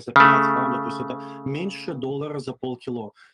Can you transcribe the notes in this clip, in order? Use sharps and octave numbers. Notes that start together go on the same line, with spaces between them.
C#3 A3